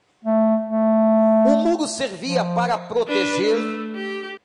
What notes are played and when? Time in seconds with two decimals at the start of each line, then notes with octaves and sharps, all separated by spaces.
0.25 A3
0.69 A3
2.23 F3
3.07 D4 B4
3.52 A3
3.95 G4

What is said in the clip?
O muro servia para proteger